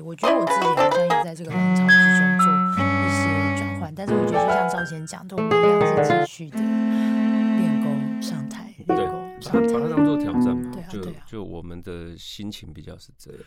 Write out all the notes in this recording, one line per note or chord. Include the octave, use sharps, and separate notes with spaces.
E4 D5 D#5 C6
C#3 B4
F#4 B4
C4 D4 A4
B4 C5
A#3 G#4
F#3
G#6
E6
G2 C#4
A#2 G#3 B3
A4 D5 G5 G#5
B4 E5 F#5 G#5 F6
G6
A3
G#4
G#3
D#3
D3
F4
A3 C4
F#4
A#3
D4
B2